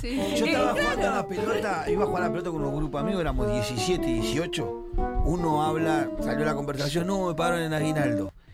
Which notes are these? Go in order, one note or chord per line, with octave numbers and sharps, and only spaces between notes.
G3 D4
D#4
D4
D#4
G#3 D4
D#4
E4
F#4
G3 G4
G#3 A4
B4
A#4
A#4
G#4
G#4
F#4
A3 F4
G#3
A3
G#3
F#4
E4
A3 F4
A#3
B3 F#4
A#3 G4
F4
F4
G#3 E4
D#4
A3 D4
D#4
B3
C4 D#4
D4